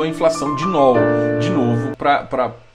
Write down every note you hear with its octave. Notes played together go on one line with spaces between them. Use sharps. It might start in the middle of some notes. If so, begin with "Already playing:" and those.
Already playing: E3 D4
D6
C6
D6
C6
A#2 A3 D4 D5